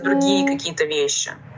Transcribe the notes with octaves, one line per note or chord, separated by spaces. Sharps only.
C#4